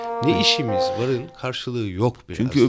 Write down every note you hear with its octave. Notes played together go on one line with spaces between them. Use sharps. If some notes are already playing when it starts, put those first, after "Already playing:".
Already playing: A#3
C4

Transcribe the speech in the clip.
ne işimiz varın karşılığı yok biraz Çünkü da.